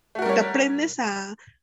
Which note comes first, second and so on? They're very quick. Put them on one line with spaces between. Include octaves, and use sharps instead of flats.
A3 F#4 A#4 G3 C#5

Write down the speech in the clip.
Te aprendes a,